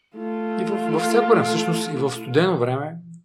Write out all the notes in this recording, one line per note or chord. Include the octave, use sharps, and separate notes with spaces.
A3 F4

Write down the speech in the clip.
И във, във всяко време, всъщност и в студено време,